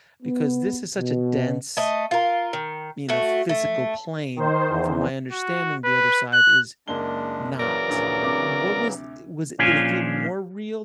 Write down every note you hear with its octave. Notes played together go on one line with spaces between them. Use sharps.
B3
B2
A3 D#5
F4 A#4
D#3
A3 F#4
A3
D#3 C5
E2
F#4
B4
F#6
F#1 G#3 A#3 D4 G7
C#3 E3 F#3 A#4 D5
D#1 A#1
D2 C3 D6
A#2 F3 C#4 D4 F4 G#4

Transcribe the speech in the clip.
because this is such a dense you know physical plane from my understanding the other side is not. What was was did it feel more real?